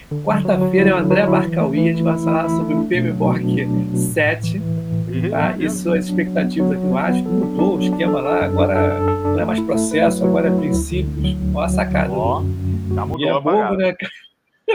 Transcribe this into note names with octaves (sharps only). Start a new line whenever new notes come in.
D3
F#3
F#3
F#3
E4
D3
F#3
E4
E3
A3
E3
E4
E4
E4
E4
A3
D4
B2
F#3
B2
D4
D4
F#3
B2
A2
A2
E3
E3
E3
A2
B3
B3
F#3
D4
F#3
F#3
D4
F#3
B3
F#3
F#3
B3
B3
A4
D4
D4
F#3
D4
A4
A4
F#2
D4
A4
A4
A4
D4
A3
E4
A3
B4
F#3
F#3
F#3
E4
D2
D3
D2
F#3
D2
F#3
F#3
D3
F#4
F#2
F#2
F#2
A3
F#4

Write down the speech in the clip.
Quarta-feira é o André Barcauí, a gente vai falar sobre o PMBOK 7 tá? e suas expectativas aqui no Acho, que mudou o esquema lá, agora não é mais processo, agora é princípios. Olha a sacada. Ó, tá mudou Ninguém é bobo, né,